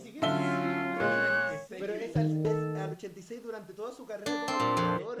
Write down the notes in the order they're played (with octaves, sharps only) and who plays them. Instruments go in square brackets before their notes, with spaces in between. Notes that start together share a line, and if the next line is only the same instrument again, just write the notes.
[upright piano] D3 E5 G7 [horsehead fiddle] F#3 C#4 [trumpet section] F4
[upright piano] A#2 G#3 [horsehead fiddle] C#5 [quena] F#6
[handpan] D#3
A4
[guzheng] D4
C4
A#2
F2